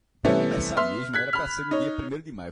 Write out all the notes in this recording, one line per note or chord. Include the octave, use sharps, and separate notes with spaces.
C3 E3 G3 A3 B3 C#4
B3 E5 C6 F6
F#6 G#6 B6
B5 F6
D#4 C#5